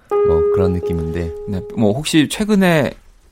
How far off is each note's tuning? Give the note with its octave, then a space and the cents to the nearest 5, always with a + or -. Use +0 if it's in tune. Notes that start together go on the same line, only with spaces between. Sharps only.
G#4 -20
G#4 +0